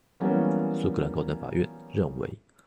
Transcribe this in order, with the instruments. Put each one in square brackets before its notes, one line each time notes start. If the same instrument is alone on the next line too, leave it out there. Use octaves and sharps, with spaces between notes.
[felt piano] E3 F#3 G3 A#3 B3 C#4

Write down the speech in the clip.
苏格兰高等法院认为